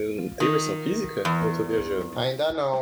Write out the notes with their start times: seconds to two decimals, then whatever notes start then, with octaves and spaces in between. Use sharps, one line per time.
0.40 D#3
1.25 E2